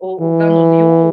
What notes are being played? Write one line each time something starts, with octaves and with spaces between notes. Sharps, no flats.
E3